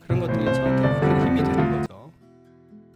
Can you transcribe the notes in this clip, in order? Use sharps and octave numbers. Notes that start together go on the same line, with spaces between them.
B1
A2 E3 C5
C2 C5
C3 G3
G1 D5
F2 D3 G3
F2
D3 G3
D2 F4